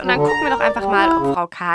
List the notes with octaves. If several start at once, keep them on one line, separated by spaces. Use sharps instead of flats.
F#3
D3
A#5
A#4
D5
G3
E4
C#3